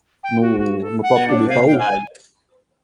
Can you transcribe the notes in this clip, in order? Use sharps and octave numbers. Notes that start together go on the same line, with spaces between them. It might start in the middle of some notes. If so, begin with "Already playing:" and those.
G5
F#4
F#4
A4
F#5
D4
F5
G5
G#5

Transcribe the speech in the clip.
no, no tópico é, do Itaú. Verdade.